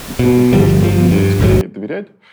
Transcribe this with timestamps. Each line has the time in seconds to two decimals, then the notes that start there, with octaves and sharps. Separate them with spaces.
0.19 B2
0.53 G1 D3 F3 G3
0.80 G1 F3
1.11 G2
1.40 A#1 D#2 G#2 F#3